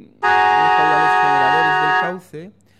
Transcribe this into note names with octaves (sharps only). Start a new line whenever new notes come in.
F#4 G#4 G#5 A#5